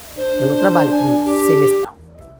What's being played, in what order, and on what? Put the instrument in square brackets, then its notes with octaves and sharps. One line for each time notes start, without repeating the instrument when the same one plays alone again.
[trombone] D4 [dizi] C5
[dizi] G#5
G4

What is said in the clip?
Eu não trabalho com semestral.